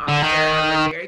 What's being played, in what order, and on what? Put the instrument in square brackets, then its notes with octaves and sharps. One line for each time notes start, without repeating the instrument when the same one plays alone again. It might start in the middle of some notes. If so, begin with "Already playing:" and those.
[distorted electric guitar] D3
D#3